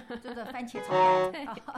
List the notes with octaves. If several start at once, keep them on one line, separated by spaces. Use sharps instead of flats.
G#4 B4
D#3 F#3 A#5